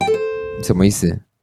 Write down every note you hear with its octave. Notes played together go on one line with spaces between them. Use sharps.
G5
A4
C5